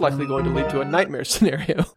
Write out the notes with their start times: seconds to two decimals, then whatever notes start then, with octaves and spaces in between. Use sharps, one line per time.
0.03 C#3
0.21 D#6 E7
0.37 C2 E3 F4 G#4 B5
0.53 D3 A#4 D#5 F5 A6
0.66 G3 F#5 E6 C#7
0.91 F6